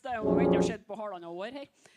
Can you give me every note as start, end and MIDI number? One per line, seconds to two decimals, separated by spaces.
0.23 0.67 34
0.23 0.67 41
0.23 0.67 54
0.23 0.67 61
0.23 0.67 62
0.23 0.67 68